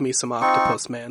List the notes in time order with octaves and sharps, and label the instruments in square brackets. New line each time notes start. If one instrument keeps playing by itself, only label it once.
[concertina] C4 [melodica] D#4 F4 C#6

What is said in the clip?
me some octopus, man.